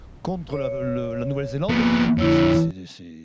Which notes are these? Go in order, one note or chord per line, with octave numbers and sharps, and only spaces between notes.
C#5
F3 A#3 B3
F2 D3 E4 C#5